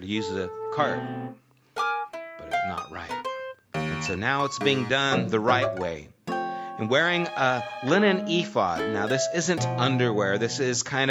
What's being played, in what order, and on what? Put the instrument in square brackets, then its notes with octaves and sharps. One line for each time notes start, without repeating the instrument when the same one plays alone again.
[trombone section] A4
[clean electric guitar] B2 A3 C4
[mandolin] A#4 G#5 D6 F6
E4
F5 G5
D#6
B3 A#4 A#5
C5
[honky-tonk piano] D#2
E7
C#6
G#2
[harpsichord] A#2 D3 F3 F#3 A3 A#3
A2 C3 C4 F4 F5
C#5 D5 E5 G5
F#5 A5
[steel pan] F3 A3 C4 [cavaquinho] C#5 G5
[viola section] D#5 G#5
[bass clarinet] G#3 [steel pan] D#4 G#4 A4
[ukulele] C#4 E4 A4
C#5 E5
[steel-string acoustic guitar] B2 F3